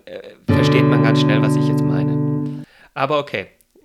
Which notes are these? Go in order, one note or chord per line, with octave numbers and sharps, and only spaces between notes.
B2 D3 C#4